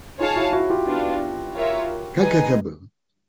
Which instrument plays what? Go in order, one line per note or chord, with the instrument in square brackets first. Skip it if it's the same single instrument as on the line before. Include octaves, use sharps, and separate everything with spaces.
[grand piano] D#4 F4 [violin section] G#4 C#5 F5 A5
[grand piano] E4 F#4
E4 F#4
F4 G4
[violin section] B3 D4 F4
F4 A#4 C#5 E5
D#4 G#4 B4 D#5 G#5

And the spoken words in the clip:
Как это было?